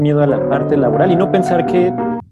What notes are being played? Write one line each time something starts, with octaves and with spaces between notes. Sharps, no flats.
D3
C5
F#3 B3 C#5
D3 D#5
F#3 B3
D3 E5
F5
F#3 B3 F#5
F5
D3 E5
F#3 B3 F5
B2 F#5
F5
G3 A#3
B2
G3 A#3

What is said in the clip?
miedo a la parte laboral y no pensar que